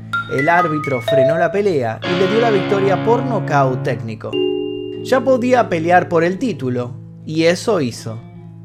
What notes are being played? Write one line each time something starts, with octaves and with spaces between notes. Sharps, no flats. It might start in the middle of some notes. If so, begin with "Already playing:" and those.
F6
B6
D#6
C#7
E5
C#3 C#4 F4 C#5
D4 F#4 G#4 F7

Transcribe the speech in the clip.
El árbitro frenó la pelea y le dio la victoria por nocaut técnico. Ya podía pelear por el título, y eso hizo.